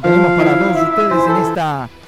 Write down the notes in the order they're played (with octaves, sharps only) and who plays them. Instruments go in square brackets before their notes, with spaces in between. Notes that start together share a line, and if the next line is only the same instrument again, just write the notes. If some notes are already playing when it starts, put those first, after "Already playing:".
[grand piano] F3 [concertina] F5
[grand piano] E4
[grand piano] E4 [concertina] E5
[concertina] E5
[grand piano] E3 [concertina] C5
[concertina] A4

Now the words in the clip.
tenemos para todos ustedes en esta